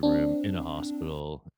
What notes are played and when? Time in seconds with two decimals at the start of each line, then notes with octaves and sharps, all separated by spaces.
0.03 C4 D4